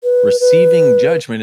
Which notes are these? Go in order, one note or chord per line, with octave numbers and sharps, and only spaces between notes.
B4
B4